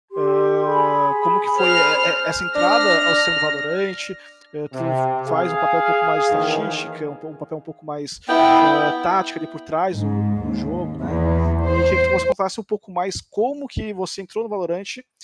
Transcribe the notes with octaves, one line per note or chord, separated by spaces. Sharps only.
G4 C6
G#4 G#5 B5
C5 F6
D4 F6 A#6
C3
G#4 F5
D#2 D#3 E3
B3 E4 G5
G#2
D#2
E2
C5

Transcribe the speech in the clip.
Uh, como que foi essa entrada ao sistema do Valorante? Uh, tu faz um papel um pouco mais de estatística, um, um papel um pouco mais uh, tática ali por trás do, do jogo, né? E queria que você contasse um pouco mais como que você entrou no Valorant